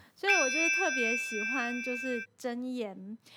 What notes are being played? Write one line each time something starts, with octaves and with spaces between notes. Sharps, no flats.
G6 D7 E7